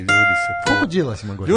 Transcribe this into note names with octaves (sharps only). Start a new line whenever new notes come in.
F5
B4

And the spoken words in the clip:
ljudi se tu... Koliko Đilas ima godina?